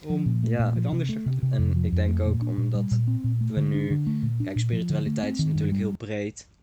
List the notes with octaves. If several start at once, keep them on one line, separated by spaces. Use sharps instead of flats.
F3
A#2
A3
A#2
F3
C3
A3
C3
C3
F2
F3
F2
A3
A#2
D4
A#2
G3
A#2
C4
A#2
A3
D3
D4
D3
A3
A#2
D4
A#2
F3
D3
A3
C4
D#3
G2
G3